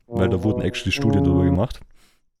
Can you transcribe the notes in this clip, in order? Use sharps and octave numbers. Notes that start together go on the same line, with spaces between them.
A#2
B2
C#3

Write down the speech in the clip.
Weil da wurden actually Studien drüber gemacht.